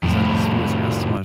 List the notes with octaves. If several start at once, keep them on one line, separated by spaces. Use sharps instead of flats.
F2 A2